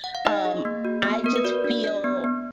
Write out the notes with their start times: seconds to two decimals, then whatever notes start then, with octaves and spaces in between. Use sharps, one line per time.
0.04 F#5
0.15 F5
0.25 D#4 D#5
0.45 G#4
0.65 A#3
0.85 F#4
1.05 B3
1.24 B3 A#4
1.36 B4
1.44 F#4 D5
1.64 D4
1.84 D4
2.04 B3
2.24 B3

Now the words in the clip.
Um, I just feel